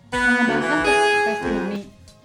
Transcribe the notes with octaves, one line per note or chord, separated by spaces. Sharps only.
B3
D2
E3
G#4
F2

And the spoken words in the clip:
mengembangkan tes testimoni.